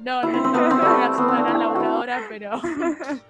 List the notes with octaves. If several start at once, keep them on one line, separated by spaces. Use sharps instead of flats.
E4
C4
C4
B3
C4
G3 A3
B3
C4
D4
E4
E4 F#4